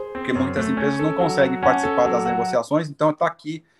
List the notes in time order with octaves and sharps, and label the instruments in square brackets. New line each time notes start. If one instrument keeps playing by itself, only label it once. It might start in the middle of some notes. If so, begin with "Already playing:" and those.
Already playing: [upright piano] G#4 C5
[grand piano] C4
F#2
A3
C#4
A4
F#3
F#4
[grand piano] C#4 [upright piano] F#5 A5
[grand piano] A4
F#3
F#4